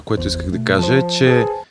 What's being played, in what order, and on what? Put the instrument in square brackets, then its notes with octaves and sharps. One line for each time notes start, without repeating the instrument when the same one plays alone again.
[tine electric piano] G#1 E2 C5
B2 A3
[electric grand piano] F3 C5 [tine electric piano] A5
[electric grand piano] G#4 B4 [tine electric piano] C5 G#5 A5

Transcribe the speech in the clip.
което исках да кажа е, че